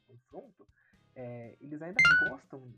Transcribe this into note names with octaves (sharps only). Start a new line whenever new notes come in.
C7
F6
F#6